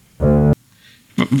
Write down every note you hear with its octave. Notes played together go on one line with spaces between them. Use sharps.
D2